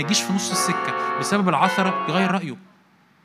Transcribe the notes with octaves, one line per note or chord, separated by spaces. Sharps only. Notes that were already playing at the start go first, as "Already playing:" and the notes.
A#2
D2 C3 A#3 C4 F#4 C#5
A#2 A4 B4 C5 F#5
C#3 F#3 E4 G#4 C#5
A#3 F4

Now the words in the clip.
يجيش في نص السكة بسبب العثرة يغير رأيه.